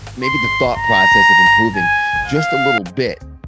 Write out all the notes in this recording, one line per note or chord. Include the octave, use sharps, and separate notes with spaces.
C6
A#5
G#5
F5